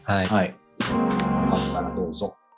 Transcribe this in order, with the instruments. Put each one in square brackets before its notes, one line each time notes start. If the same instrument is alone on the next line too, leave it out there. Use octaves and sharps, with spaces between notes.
[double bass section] C#2 F#3 G#3 A#3 C4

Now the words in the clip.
はい。はい。よかったらどうぞ。